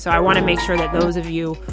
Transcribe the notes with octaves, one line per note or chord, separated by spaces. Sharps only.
G#4 C#5 D5
E1 D3 E3 A#3 F6
A#5 B5 A#6
F5 G#5 B5 D6 D7
E3 G3 B3 D4